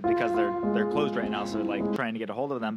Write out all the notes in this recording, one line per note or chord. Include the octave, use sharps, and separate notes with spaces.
F4
F4
G#3
F4
C4
E4
G#3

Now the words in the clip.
because they're they're closed right now. So like trying to get a hold of them.